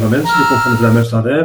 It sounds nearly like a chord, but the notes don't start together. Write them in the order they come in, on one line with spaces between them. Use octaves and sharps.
A#5 F6 E6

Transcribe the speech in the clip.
van mensen. Die komt van de vrijmetselarij,